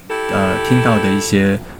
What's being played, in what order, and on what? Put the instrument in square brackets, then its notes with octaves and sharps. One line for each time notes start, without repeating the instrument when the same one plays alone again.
[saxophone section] E4 G4 A4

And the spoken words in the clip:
呃听到的一些